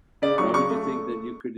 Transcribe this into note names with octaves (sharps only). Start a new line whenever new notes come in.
C#3 D5
F#3 C#6
C#3 C#6
A3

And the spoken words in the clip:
Why would you think that you could